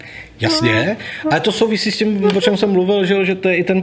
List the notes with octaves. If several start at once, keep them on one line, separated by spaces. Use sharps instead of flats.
E4
D#4
E4
D#4
G#4
B4